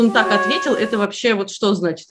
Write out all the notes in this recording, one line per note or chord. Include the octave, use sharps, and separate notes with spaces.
G4
F#4
C#5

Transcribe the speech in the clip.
он так ответил, это вообще вот что значит?